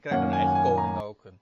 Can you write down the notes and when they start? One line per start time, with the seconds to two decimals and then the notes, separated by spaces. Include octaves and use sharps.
0.11 F#2 D#3 A#3 C#4 F#5
0.33 G#5
0.46 F#5
0.55 G#5
0.78 A#5